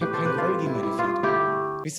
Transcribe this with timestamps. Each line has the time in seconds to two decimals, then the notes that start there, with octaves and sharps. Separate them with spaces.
0.01 A2 G4 B4
0.13 A4 C5
0.25 C4 G4 B4
0.38 F4 A4
0.50 G3
0.66 E4
0.75 G3
0.83 E4
0.98 G2 F4
1.23 D3 E4 G4
1.47 A3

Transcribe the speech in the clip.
habe keinen Groll gegen meine Väter. Wisst